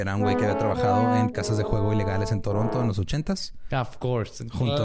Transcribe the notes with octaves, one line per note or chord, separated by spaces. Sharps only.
G#2 G#3 B3
A3 C#4
B3
F#2 C#3 G#3
A3
G#2 E3 A3